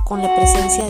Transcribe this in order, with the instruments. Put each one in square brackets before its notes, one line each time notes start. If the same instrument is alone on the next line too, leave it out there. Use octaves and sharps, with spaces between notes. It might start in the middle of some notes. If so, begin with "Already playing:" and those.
[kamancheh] F#4 F#5